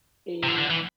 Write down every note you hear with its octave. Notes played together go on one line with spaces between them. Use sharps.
C3
D3
D3
E3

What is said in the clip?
Y,